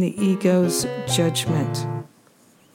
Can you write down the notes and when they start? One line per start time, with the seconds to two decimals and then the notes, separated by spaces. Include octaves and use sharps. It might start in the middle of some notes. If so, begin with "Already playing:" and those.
0.18 G3 G#3 A#3
0.63 C4 F4 G#4 D5
0.79 C#3 B3
1.07 B2 C5 D#5 G5
1.45 G2 A#2 D3 E3 A5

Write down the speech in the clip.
the ego's judgment.